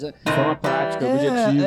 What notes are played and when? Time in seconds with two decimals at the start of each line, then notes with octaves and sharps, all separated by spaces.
0.26 A2 C3 D#3 C4 D#4
0.64 E3 G3